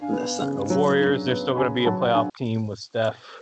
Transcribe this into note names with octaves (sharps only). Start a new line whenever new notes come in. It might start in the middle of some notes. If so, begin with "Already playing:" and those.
Already playing: D4 F5 G#5
B3
C#3
F#3
D4
B3
C#3 G#5 B5
B5
F#3 F#5 A5
F#5
D4 F5 G#5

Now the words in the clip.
The Suns. The Warriors. They're still going to be a playoff team with Steph.